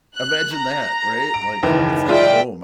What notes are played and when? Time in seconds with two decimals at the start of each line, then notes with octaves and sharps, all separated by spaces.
0.16 F#6
0.56 A#5
1.34 D7
1.63 F#1 D#2 E3
2.08 G#3 F4 D5 E5 G5